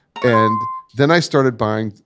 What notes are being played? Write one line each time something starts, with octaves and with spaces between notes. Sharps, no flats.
A#5
C#5
F5
C6